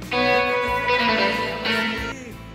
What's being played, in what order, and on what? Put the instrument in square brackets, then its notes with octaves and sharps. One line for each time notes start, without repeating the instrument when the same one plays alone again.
[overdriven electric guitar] B3 [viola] C#5
[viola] B4
[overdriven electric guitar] B3
A#3
A3
G3
[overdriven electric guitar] A3 [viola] A#4